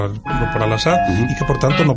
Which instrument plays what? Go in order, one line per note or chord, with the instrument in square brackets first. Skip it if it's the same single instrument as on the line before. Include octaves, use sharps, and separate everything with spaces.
[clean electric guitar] C#3 E3 E4 [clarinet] G#5
[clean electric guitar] G2 [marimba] F5
[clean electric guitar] C5
[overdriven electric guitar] F#3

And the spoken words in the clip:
al- por Al-Assad y que, por tanto, no